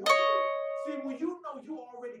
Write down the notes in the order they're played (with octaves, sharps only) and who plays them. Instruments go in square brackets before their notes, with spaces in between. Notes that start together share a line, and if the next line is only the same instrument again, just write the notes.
[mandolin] C#5 D#5